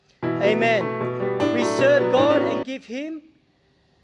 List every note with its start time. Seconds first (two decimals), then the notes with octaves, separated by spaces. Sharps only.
0.23 B2 E3 E4
0.42 F#3 B3
0.62 B2
0.81 A3
1.01 B2
1.20 G3 B3
1.40 A2 D4
1.58 F#3 A3
1.78 B2
1.97 F#3 B3
2.17 A2 D4
2.30 C#4
2.36 F#3 B3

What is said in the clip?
Amen. we serve God and give Him.